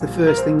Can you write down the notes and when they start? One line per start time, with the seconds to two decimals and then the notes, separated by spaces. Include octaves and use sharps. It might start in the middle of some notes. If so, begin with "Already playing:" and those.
Already playing: A#1 A#2 G3
0.27 A#4
0.38 C5